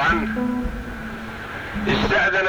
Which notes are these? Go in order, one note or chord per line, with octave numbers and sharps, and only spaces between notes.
A3
B3
A#3
A3
G#3